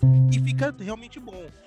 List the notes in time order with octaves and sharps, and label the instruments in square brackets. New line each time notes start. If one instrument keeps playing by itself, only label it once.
[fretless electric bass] C3